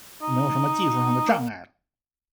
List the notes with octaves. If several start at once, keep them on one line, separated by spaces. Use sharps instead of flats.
D#4
A#3